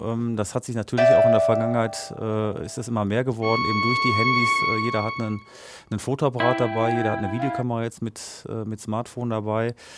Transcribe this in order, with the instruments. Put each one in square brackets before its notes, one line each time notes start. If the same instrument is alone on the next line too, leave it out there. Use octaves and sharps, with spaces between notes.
[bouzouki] D5 E5 F#5 G5
[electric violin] C#6 C#7
[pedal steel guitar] E4 [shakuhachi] G5
[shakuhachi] F5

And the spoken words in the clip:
Ähm, das hat sich natürlich auch in der Vergangenheit, äh, ist es immer mehr geworden, eben durch die Handys. Äh, jeder hat einen, einen Fotoapparat dabei, jeder hat eine Videokamera jetzt mit, äh, mit Smartphone dabei.